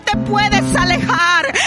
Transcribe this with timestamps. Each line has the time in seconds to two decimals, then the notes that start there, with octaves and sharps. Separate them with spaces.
0.13 C3 A3
0.26 A#3
0.39 G3
0.51 C3 A3
0.62 G3
0.71 F#3
0.81 G3
0.91 A3